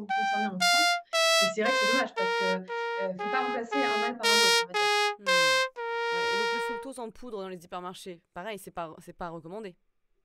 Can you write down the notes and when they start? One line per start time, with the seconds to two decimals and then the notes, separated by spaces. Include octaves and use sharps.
0.10 G5
0.61 F5
1.14 E5
1.64 C5
2.17 A#4
2.69 A#4
3.20 G#4
3.72 G#4
4.24 A#4
4.75 G#4
5.27 C5
5.78 A#4